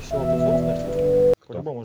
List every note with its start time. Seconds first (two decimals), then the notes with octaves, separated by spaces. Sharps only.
0.12 E2 B2 B3 E5
0.48 D5
0.84 G2 D3 G3 B3 B4